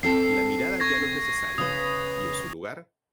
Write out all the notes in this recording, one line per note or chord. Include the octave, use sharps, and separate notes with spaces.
C4 A4 A5 C7
C#6 G#6 A#6
C#3 B4 D#6